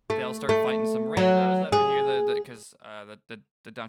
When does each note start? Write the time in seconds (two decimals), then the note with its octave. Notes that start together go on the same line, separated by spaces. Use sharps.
0.10 A3
0.49 A3
1.17 F#3
1.72 G#4